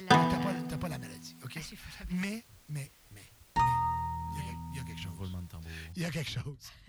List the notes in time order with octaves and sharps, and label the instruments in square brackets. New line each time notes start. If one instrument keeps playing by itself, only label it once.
[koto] E3 B3
[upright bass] E2 B2 [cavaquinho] A#5 D#6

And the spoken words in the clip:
la- T'as, pas, la- t'as pas la maladie, OK? Ah, pas la maladie. Mais, mais, mais, il y a- Mais. il y, a quelque chose. Roulement de tambour. Il y a quelque chose.